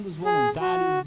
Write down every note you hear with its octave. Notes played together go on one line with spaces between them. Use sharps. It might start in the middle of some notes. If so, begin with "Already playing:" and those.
G#4
F#4